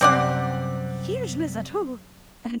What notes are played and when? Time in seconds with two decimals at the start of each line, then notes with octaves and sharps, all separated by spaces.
0.01 F#2 C3 G3 C4 D5 F#5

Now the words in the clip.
saw a huge lizard. Ooh. And